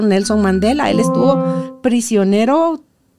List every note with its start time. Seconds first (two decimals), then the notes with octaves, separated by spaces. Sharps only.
0.21 D#2 F#6
0.85 E3 F3 C4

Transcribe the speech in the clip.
Nelson Mandela. Él estuvo prisionero